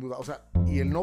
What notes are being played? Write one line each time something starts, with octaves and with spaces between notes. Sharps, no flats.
F2